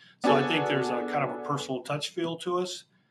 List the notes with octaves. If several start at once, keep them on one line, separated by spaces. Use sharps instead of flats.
B3 D4 F#4 G#4 A4